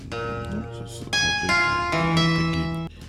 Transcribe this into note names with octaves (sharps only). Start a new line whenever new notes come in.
A#2
G#5
F4
E3
E5